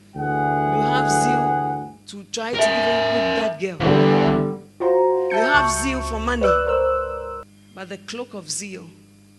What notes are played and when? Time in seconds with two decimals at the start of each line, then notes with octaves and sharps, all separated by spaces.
0.16 D2 E3 G#4 F#5
2.55 A#4 E5
3.80 D3 E3 G3 B3
4.80 F4 F#4 C5 A#5
5.30 E5 A5 G6 C#7
5.54 C#2 C#6
6.41 B4 D5 E6 F#6
6.67 A#4 C5 E6